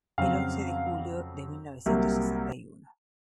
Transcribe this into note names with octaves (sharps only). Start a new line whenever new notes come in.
F2 C#3 F#3 C4 F5
C2 C3 F#3 A#3